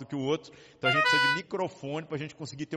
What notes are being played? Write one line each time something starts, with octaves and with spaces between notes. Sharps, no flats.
F5
D#5
B4